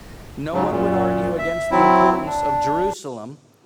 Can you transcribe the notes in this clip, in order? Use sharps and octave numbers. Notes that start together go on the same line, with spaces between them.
G#2 C#3 F#3
F#2 A#2
E5
F#3 C4 E4
D4